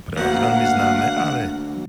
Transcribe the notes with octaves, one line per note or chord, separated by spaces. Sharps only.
D2 A#3 F#4 F5 F#5